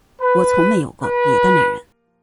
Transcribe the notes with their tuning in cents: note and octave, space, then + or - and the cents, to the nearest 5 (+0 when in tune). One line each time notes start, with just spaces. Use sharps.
B4 +10
B4 -25